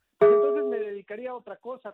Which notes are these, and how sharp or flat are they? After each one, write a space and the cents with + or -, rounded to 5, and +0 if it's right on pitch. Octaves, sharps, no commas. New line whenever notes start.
G#4 +0 E5 +0